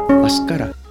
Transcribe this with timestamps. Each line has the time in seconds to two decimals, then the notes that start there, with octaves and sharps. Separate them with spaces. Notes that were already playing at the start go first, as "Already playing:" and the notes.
Already playing: G#4
0.09 C#4